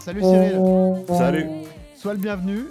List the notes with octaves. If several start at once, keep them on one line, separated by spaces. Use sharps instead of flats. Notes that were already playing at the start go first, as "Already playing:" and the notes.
F#3
F#3
F3
D#3